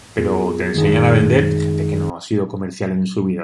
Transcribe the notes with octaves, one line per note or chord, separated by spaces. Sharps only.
F2 F3 B3 F4 G#4
F#2 D#3 G#3 D#4 G#4